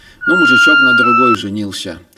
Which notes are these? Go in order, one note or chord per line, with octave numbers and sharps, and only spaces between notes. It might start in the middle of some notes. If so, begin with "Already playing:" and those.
F6
E6